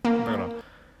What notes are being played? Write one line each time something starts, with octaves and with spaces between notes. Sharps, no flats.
A#3